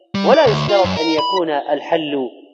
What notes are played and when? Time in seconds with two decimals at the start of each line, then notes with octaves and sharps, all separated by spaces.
0.15 G3
0.34 D5
0.47 D2
0.69 F4
0.84 F#2
0.97 A#4
1.19 B5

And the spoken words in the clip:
ولا يشترط أن يكون الحل